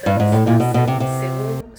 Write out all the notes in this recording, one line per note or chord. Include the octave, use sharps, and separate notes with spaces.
G2
G#2
A2
A#2
B2
B2
C3
C3